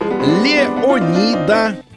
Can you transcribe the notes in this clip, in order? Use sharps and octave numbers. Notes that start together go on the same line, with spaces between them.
F3 G#3
G3 B3
G#3 C4
B3 D4
B3 D4
B3 D4
D4 F4
C4 D#4
D4 F4
C4 D#4
C4 D#4